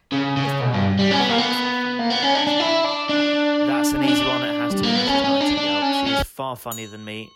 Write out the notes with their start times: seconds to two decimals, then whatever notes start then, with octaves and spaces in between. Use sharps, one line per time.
0.12 C#3
0.37 C#3
0.61 B2
0.74 G2
0.99 G3
1.11 C#4
1.20 B3
1.29 A#3
1.38 B3
1.99 A#3
2.10 B3
2.22 C#4
2.35 D4
2.47 D4
2.60 E4
2.84 D4
3.09 D4
4.02 C#4
4.08 D4
4.71 G3
4.83 A#3
4.95 B3
5.07 C#4
5.24 C#4
5.41 D4
5.57 D4
5.82 C#4
6.06 C#4